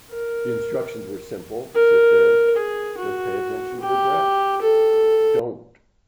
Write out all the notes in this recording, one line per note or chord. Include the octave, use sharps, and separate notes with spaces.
A#4
A#4
G#4
F#4
G4
A4